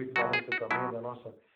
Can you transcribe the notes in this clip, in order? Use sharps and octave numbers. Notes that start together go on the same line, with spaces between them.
C#2 B2 F#3 F#4
G#4
F#4
B2 F#3 E4